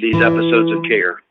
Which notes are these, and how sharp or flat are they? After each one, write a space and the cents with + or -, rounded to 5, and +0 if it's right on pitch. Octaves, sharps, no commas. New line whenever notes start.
E3 +15